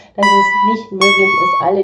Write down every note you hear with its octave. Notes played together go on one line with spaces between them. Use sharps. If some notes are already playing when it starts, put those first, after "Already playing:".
B5
C#6